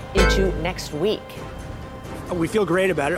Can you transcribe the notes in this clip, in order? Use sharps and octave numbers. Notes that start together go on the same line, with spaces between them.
G#1 A4 B4 C5 G6 C#7